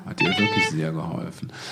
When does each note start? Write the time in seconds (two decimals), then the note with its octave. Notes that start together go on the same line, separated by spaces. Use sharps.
0.21 A5
0.27 F5
0.32 F#5
0.38 A4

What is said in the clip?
Hat ihr wirklich sehr geholfen.